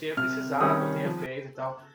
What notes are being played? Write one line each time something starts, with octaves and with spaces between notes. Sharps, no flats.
C3 F6
D#3 G3 C#4 D#6
F3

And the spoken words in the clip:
tenha precisado ou tenha feito e tal.